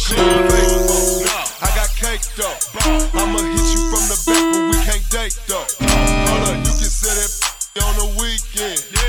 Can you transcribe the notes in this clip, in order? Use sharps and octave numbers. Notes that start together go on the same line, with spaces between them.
F#3 F4 C#5 E5
D#4
E4
E4
A#1 C3 G3 A3 C4 D4 D#5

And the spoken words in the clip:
She ain't faithful. I got cake though. I'ma hit you from the back, but we can't date though. Hold up, you can say that on the weekend.